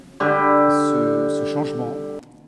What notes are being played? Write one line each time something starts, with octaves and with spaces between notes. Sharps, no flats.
D3 G3 G4